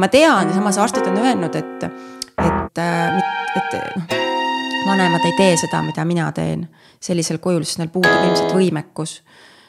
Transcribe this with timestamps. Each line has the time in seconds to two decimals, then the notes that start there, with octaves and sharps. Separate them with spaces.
0.37 G3 F#4
0.93 C4 F#4 A#4
2.38 E1 C2 E4 E5 A#5
2.84 A#4 G5 G#5
4.11 C4 E4 F#4 A#5
8.04 E2 C4 D#4 G#4 G#6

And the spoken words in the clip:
ma tean ja samas arstid on öelnud, et, et, et, et noh vanemad ei tee seda, mida mina teen sellisel kujul, sest neil puudub ilmselt võimekus Äh,